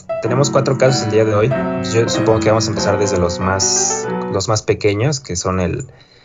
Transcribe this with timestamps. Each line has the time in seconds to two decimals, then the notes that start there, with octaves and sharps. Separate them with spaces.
0.09 E5
0.25 A2 F#3
0.88 A2 G3 F#5
1.51 C3 F#3 E5
2.07 C5
2.14 A2 E3 G3 D#5
2.77 B2 F#3 C5
2.91 B4
3.04 C5
3.40 B2 G3 D#5
3.62 F#4
3.76 G4
3.90 A4
4.03 B2 F#3 B4